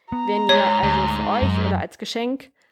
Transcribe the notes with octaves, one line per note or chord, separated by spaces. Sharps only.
B3 A#5
G#2 C#5
D2 G#2
F#2 F#3